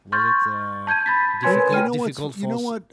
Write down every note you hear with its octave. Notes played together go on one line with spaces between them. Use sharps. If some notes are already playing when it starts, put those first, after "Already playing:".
C6 C#6 F6 G6 A6
A5 G6 G#6 D#7
B5 A6 B6
A#4 B4 C#5 G#5 C6 G#6
F4 G5 F6 D#7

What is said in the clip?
Was it uh, You- difficult? You, know what's- difficult You know what?